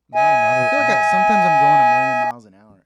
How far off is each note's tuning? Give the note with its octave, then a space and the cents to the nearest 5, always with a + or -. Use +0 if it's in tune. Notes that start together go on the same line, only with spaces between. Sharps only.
E5 -45 G#5 +0